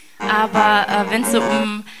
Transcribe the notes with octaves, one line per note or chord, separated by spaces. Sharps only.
G#2 G3 A#3
G#2 G#3 C4
G2 G3 A#3
G2
G#2 A#3 C#4
A#2
C#3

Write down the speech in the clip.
Aber äh, wenn es so um